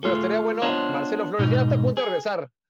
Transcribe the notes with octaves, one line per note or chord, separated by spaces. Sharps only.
A3 F4 G#4 A4
B3 D4 F4 C5 C#5 D#5
G#2 B2 D#4
G#4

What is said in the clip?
pero estaría bueno, Marcelo Flores, ya está a punto de regresar.